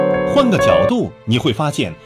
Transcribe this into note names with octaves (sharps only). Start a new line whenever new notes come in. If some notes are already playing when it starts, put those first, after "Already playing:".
Already playing: D3 F#3 B3 C5 C#5
C#5
C#5
D5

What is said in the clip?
换个角度你会发现